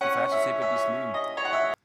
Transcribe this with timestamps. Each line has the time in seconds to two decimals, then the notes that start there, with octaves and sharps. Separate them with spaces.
0.01 C#4 F#5
0.32 E5
0.62 E5
1.14 D#5
1.37 C#5
1.45 F#5
1.53 E5